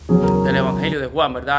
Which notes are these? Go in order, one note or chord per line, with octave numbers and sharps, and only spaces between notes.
E2 C#3 F#3 C#4 G#4
A#4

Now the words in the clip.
del Evangelio de Juan, ¿verdad?